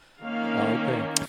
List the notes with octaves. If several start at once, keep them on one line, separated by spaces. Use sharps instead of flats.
D#3 A#3 C#4 F5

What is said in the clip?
Já, ok.